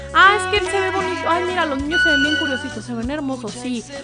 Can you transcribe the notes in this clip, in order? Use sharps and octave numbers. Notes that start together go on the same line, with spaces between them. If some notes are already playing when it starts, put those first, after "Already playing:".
F#4
E4
F#6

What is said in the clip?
Ah, es que él se ve bonito. Ay, mira, los niños se ven bien curiositos, se ven hermosos, sí.